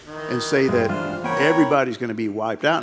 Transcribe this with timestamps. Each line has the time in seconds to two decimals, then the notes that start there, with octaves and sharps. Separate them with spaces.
0.07 D#3 E3 D#5
0.69 G2 G#3 C4
0.89 E3 D4 F4 C5 F6
1.24 B3 A#4 C#5 G5 B5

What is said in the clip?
and say that everybody's going to be wiped out.